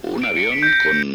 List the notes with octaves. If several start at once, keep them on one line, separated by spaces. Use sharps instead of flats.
D7
C#7
B6
G6
A#6
G6